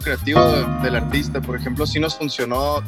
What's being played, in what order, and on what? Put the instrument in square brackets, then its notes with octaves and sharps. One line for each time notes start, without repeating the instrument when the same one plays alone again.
[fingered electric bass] D2 D#3 B3 [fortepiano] F4 D#5 C#6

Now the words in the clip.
creativo de, del artista. Por ejemplo, si nos funcionó